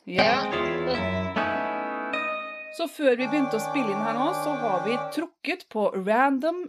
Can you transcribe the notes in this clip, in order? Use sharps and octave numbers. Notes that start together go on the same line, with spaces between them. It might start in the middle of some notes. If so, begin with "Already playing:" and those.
G#3 C4 G5
E2 D#3 E4 F4 G#4 C#5
F#2 E4
A3 B3 C#4 D#4 E4
D#5
D#3 C#4 D4 G5 D6